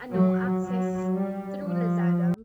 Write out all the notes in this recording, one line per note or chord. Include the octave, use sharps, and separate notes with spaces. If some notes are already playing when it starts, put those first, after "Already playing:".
F#3
F#3
G3
F3